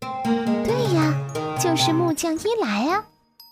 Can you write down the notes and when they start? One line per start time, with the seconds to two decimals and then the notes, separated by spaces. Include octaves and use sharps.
0.02 C4
0.25 A#3
0.47 G#3
0.68 C#3
0.85 C#3
1.02 C#3
1.35 D#3
1.56 C3
1.79 C3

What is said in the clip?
对呀，就是木匠伊莱啊。